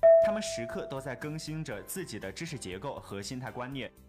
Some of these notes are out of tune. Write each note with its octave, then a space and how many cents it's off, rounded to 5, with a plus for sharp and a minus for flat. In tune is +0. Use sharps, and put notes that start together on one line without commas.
E5 +5